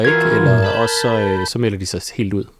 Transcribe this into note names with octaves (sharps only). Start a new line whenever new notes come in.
E3 F4 F#4 A#4 G#6
A5 B5 G6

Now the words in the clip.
ikke, eller mm. også så, øh, så melder de sig helt ud.